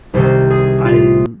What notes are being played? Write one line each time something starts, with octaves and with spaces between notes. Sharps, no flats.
C2 C3 D#3 C5
G#4
F4